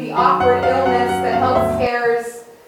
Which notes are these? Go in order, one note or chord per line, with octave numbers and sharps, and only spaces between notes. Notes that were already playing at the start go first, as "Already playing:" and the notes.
Already playing: D#3
F#3 F5
F#2 F#5
F#5
F#3 F5
F#3 F#5
F#3 F#5
G1 F5
D2 E5